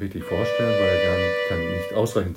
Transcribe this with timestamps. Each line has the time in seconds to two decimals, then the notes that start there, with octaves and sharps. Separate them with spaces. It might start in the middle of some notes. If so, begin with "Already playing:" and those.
0.25 B4 D5